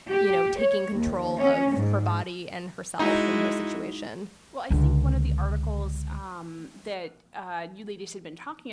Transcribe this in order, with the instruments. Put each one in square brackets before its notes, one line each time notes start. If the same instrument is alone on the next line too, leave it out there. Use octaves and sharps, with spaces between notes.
[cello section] G4
C#5
D#2
C#4
G#2
[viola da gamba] G#3 E4 F#4 [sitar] D#4
[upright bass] C#2 D3